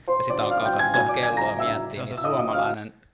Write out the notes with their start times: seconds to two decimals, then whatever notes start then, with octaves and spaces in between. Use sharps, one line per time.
0.08 C5 C6
0.30 D5 D6
0.50 F5 F6
0.65 G5 G6
0.79 G#5 G#6
0.94 G#5 G#6
1.08 D5 D6
1.22 G#5 G#6
1.37 A#5 A#6
1.59 E5 E6
2.17 E6
2.24 D#5 D#6
2.39 D#5 D#6
2.53 F5 F6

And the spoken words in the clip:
ja sitten alkaa katsoa on- kelloa ja se miettiä, on se niitä. suomalainen